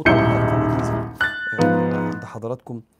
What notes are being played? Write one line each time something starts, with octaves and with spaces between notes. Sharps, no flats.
D#1 B1 G#2 E4 G6 C#7
F#6 A6
G#2 F3 B3